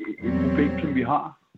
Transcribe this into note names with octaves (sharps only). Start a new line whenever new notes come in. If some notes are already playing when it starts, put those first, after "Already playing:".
E2 A#2 F#3 G3 C4 C#5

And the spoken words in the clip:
et problem, som vi har.